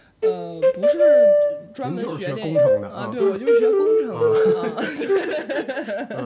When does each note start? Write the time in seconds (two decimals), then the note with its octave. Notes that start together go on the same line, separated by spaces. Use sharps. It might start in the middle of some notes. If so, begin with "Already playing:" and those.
0.23 A4
0.62 C5
0.83 D5
0.99 D5
2.55 D5
2.66 C5
3.20 G4
3.47 A#4
3.61 A4
3.73 G4
3.86 A4
4.20 A#4
4.28 A4
5.09 G4